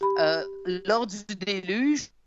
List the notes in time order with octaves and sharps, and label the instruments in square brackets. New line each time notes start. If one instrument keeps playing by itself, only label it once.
[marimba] G4 B5